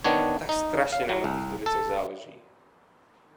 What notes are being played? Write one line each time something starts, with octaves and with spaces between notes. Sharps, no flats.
D#3 B3 D4 C#5
D#4
F5
F#3
C2
A4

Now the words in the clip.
tak strašne nám na týchto veciach záleží.